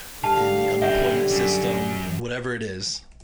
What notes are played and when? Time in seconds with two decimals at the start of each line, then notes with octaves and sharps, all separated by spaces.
0.24 D3 G3 F5 A5
0.82 C#4 E5 F#5 G5
1.31 F#2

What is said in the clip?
in the unemployment system, whatever it is,